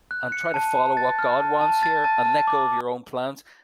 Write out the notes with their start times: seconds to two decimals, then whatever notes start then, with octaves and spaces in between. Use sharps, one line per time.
0.11 F#6
0.32 C#7
0.54 A5
0.75 A5
0.97 A6
1.19 F6
1.40 A5
1.61 A5
1.83 A6
2.04 A5
2.26 A5
2.47 D6